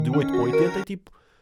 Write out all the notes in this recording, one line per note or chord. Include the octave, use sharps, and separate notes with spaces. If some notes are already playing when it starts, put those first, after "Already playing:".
Already playing: D#3
C#4
F#4
A#4